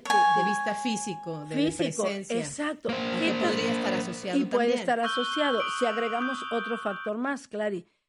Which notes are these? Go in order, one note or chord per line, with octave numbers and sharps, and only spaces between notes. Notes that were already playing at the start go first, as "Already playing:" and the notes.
C#5 G#5
A#3 C5
C#6 E6 F#6 G6 G7
D#6 D7 F#7
D#6 G6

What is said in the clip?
De, vista físico, de físico, presencia. Exacto. Aunque podría estar asociado Y puede estar asociado. Si agregamos otro factor más, Clary,